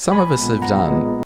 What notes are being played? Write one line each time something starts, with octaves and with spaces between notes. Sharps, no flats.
B1 G#5 B5
A#2 G#3 B3
B1 F#5 A#5
A#2 G#3 B3